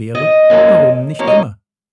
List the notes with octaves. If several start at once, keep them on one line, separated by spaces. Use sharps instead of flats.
D#5
F#2 F3 A#3 C#4
F3 A#3 C#4 C#5
D#5